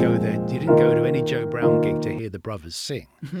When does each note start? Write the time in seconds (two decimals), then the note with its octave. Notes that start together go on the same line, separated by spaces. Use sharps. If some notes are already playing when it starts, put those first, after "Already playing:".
Already playing: A#2 F3 G#3 C4
0.67 D#3 A#3 F4 A#4
1.62 D#3 A#3 F4 A#4